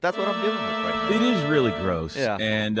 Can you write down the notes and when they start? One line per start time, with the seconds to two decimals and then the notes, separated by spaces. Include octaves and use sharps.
0.13 A3 A#3 D5 E5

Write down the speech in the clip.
that's what I'm dealing with right now. It is really gross. Yeah. And